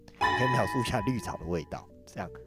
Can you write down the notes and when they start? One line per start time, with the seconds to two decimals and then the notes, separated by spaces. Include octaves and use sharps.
0.21 G#5 B5 A6 A#6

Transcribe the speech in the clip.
你可以描述一下绿草的味道，这样